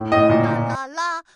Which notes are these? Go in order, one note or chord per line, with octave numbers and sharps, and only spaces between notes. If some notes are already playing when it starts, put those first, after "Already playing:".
Already playing: A2
A2 D#5
A#2
A#2